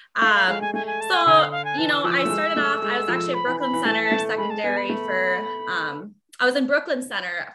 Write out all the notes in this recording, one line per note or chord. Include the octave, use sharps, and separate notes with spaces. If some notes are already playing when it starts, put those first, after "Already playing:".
A3 F5
F5
G#3 F5
G#5
A3 G#5
G#5
A5
G#5
D3 G#5
F5
F5
G#5
E3 A5
E6
F3 E6
D6
E6
A3
G#3
A3
G#3
F3
B5
E3
B5
E3
A3 A5
A5
A3
G#3 B5
A5
B3 G#5
B5
A3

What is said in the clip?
Um, so, you know, I started off, I was actually at Brooklyn Center secondary for, um, I was in Brooklyn Center.